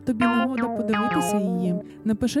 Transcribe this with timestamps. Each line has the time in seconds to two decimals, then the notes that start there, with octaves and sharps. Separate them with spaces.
0.21 A#3 F4
0.39 C4
0.57 A#3
0.76 G#3
0.93 G#3 G#4
1.11 F3
1.29 G#3
1.47 A#3
1.65 G#3